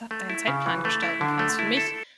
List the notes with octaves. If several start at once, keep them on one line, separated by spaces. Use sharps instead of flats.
A3
E4
C#3
E3
A3
E4
D3
A3
E4
A4